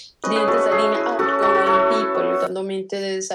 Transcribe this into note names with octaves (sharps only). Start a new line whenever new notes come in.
C#4 B4 D#5
G#4 B4
A3 F#4 A4
A3 G#4
E4
C#4 F#4 A4
A3 F#4 A4
F#4 A4
A3 A4 C#5
E4
B3